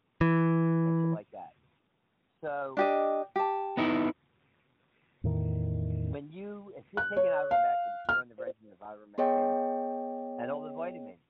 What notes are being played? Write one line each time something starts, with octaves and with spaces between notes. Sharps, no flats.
E3
D4 G4 D#5
G4 A5
B3 D#4 E4
E2 A2 D#3
F#6
C#5
F5
F6
B3 G#4 C#5 D#5 G5